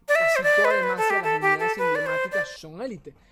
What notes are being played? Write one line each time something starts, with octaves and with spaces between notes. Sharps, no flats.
D5
E5
C5
D5
B4
C5
B4
A4
G4
A4
G4
A4
B4
D5
C5
D5